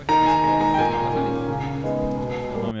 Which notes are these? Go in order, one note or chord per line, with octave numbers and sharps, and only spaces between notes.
D#3 A#5
G#5
G#3 D#4 A#5
A#5
G5
A#2 G#5
A#3 C#4
C#3
G#3 B3 D#4
B2
G3 A#3